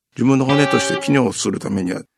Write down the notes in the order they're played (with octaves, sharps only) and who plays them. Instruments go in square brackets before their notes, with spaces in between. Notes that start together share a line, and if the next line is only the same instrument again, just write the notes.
[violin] C#4 [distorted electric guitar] G4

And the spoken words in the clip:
自分の骨として機能するためには